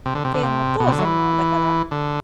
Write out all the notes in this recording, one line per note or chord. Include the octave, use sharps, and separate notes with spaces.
C3
D3
C3
D3
C3
B2
C3
D3
F#3
E3
D3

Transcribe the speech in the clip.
ていうのとそのだから